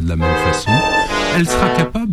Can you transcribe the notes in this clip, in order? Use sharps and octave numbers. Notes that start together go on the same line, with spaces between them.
D#3 B3 G4 G#4 C5
F#1 B1 D3 C4 D#4 A5
G2 A#2 D3 E3 F3 G#3
B2 A3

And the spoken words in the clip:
de la même façon. Elle sera capable